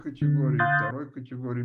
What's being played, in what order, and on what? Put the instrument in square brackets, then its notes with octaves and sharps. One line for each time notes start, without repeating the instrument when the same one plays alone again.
[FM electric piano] D3
F5 C6 D#6 F#6 G6 A6